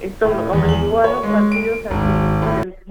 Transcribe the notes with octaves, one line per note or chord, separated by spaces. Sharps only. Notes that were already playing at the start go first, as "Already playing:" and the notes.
A2
E2
F#7
C#5
G#3
D7
G#1
A2